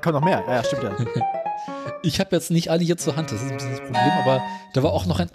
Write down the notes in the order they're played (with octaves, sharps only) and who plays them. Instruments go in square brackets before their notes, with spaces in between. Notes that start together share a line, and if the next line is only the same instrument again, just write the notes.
[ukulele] A#5
A4
C5
C#5
G#4
G#4
A#4
G5
E5
G#5
C#4
D5
[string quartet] C#3
[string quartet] G3 A#5 [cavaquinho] D#5 F#5 G#5
[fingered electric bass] F#2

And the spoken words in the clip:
kommt noch mehr. Ah, ja, stimmt ja. Ich habe jetzt nicht alle hier zur Hand, das ist ein bisschen das Problem, aber da war auch noch ein